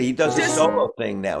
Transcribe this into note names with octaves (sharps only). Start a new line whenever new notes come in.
B2 F#4
G#4
B2 F#4
D#4
G#3